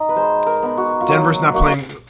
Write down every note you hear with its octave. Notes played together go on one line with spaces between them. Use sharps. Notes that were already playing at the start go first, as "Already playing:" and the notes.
Already playing: D#4 D#5
B4
G#3 C5
A#4
B3 D#4
F#4
F4
F#3 F#4
A#3 D#4 F#4